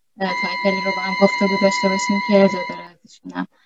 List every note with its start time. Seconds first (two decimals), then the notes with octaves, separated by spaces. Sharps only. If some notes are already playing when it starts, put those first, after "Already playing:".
0.25 B5 C7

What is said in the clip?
title ی رو با هم گفتگو داشته باشیم که جا داره از ایشونم